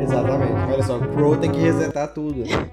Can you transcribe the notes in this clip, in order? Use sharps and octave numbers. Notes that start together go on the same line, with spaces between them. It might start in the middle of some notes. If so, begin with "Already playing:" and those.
Already playing: C#3 E3 C4 F#4
C3
A2
G#2
G#2
F#2
G#2
C3 E3 G#3 C#4 G#4
C#3
C3
G#2
A2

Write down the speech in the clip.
Exatamente. Olha só, o Crow tem que resetar tudo.